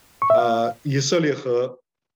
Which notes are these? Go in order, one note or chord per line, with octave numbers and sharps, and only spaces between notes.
C#6
E5
F5